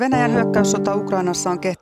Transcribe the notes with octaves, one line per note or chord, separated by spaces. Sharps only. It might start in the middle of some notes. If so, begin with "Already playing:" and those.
D3
G3
G3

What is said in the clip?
Venäjän hyökkäyssota Ukrainassa on